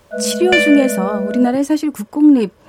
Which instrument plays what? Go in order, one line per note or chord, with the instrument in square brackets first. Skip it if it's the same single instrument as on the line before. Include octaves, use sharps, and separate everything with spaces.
[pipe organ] G#3 A3 B4
[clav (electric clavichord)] D5